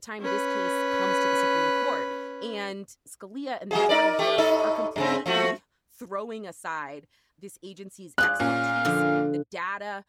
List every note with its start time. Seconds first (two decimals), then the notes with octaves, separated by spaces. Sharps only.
0.20 C#4 B4
3.71 G3 F#4 G#4
3.89 D#4 A#4 D5
4.19 A3 G4
4.38 A2 D#4 A4
4.96 G2 C#3 C4
5.26 F3 A3 F#4
8.18 F4 G#4 D5 F#6
8.40 A#2 C#4 F5
8.85 D3 F3